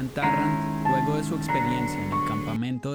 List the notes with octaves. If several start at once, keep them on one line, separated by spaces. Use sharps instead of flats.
D#3 G#3 C#4 E4 A#5
A5
D3 F#3 B3 D4 A#5
C#6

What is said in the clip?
en Tarrant, luego de su experiencia en el campamento